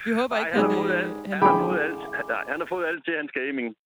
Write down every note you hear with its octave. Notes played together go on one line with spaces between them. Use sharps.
G#2 G3 G#3
A1 D3 G#3 G#4 G5 B5